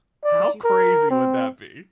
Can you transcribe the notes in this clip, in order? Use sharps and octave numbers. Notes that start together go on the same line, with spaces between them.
D5
A#4
C4